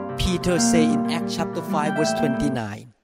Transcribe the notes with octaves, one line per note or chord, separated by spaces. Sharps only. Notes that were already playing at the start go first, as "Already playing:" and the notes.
Already playing: G2 G3 A#3 C4 D5 F5
C3
F2
F2
G5
A#3 F5
A#2
G3
A#2
G3
G3
E3
G3
G3 G5
E5
A2
G5
A#3 G5
A2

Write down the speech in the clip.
Peter say in Acts chapter 5 verse 29,